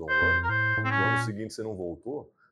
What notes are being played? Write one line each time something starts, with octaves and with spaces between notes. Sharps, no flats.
C5
F2
A#4
A2 C5
A2
C4
C#4
A#2